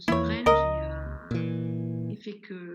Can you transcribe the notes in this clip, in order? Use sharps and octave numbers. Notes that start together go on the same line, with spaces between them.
E2 E3 A#3 E4 C#5
C#2 A#4 D#5
A#2 E3